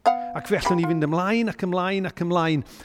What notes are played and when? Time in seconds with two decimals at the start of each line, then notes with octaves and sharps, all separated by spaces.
0.06 B3 F5 F#5
0.65 A#3 G4 B5
0.83 F4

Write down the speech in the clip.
Ac fe allwn ni fynd ymlaen ac ymlaen ac ymlaen.